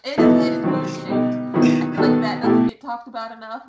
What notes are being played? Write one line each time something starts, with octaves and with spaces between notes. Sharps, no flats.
E3 B3 D#4 F#4 A4
D#3 F#3 C4
B2 G3 D#4 G4
D#3 F#3 B3 E4
D#3 G3 B3 F#4 A4
B2 A3 E4 G4